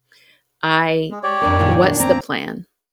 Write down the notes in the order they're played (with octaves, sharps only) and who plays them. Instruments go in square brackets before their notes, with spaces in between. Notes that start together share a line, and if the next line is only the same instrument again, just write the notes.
[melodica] G#3
G4 C#5 D5
[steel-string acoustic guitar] F2 D4 A#4
A#2 D#3 D#4
D4
[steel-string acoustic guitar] C4 [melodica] A#5